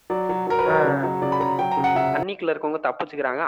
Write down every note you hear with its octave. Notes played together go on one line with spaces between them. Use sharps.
F#3 D5
F#3
F#3 A#4
B4
F#3 C#5
C#3
F#3
C#3 D5
B5
C#3 A#5
F#3 G5
A#5
C#3
F#5
C#3 E5